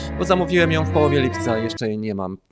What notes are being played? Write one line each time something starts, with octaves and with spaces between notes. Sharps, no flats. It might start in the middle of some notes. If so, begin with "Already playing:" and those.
Already playing: D2 C#3 E3
C#4
F#2 D#3 C4
F4
G#2 E3 E4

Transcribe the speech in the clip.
bo zamówiłem ją w połowie lipca jeszcze jej nie mam.